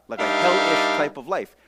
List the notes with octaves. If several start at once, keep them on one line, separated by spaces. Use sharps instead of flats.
G3 D4 D#4 A#4 E5 F5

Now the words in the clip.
Like a hellish type of life.